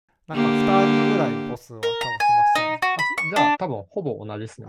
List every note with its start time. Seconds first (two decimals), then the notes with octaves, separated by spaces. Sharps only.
0.34 D3 A#3 G4
1.83 A#4
2.01 A#5
2.20 G#5
2.55 D#4
2.82 F#4
2.99 B5
3.18 C#6
3.36 D4